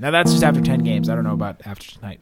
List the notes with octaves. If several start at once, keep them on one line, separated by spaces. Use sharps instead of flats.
E3 A#3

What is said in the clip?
Now that's just after ten games. I don't know about after tonight.